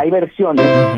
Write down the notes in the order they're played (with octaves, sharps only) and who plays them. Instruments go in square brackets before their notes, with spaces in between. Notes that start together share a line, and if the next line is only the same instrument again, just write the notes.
[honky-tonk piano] C3 E4 [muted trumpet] C5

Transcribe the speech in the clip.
Hay versiones